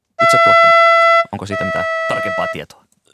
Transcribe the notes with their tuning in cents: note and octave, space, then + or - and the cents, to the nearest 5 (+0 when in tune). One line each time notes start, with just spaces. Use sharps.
E5 +30
E5 -20